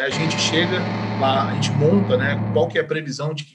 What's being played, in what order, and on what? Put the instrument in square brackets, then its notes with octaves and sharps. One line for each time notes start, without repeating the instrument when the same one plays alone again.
[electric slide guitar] A2 F3 F#3 G#3 B3 D4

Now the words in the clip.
A gente chega lá, a gente monta, né, qual que é a previsão de que